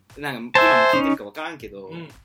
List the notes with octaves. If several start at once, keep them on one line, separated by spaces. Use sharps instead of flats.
C5 E5 G#5 A5
C#4 D#4